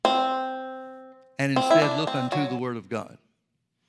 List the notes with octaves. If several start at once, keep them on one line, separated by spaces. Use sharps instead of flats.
C4
C4
E4
D4
C4
F#3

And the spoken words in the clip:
and instead look unto the Word of God?